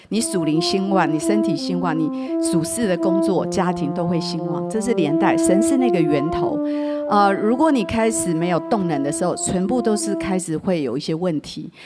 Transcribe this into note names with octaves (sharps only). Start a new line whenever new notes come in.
E4
F4
E4
E4
C4
E4
E4
E4
F3
F3
F3
G3
E4
F4
D4
E4
F4
F4
E4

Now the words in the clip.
你属灵兴旺，你身体兴旺，你属世的工作、家庭都会兴旺，这是连带。神是那个源头。呃，如果你开始没有动能的时候，全部都是开始会有一些问题。